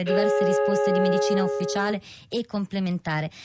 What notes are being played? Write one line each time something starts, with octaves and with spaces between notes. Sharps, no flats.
G#4 C#5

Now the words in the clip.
a diverse risposte di medicina ufficiale e complementare.